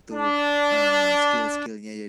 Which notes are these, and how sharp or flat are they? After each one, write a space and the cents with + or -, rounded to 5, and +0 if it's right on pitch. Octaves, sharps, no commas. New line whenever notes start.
D4 -15